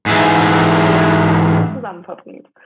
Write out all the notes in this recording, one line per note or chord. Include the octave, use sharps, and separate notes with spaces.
G#2 E3